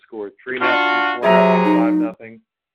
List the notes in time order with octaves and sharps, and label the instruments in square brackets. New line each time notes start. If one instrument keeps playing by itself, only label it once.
[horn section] D4 F4 F#4
[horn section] C3 G#4 A#5 [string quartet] F#3 [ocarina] E5
[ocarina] D#4